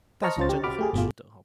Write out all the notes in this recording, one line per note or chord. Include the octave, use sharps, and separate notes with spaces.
C5 D#5 A5 A#5 C#6 F6
C#2 C#4 F4 C5 A6
G4
F#4 B5 D6 F6
A3 G4 G#4
G1 B2 F4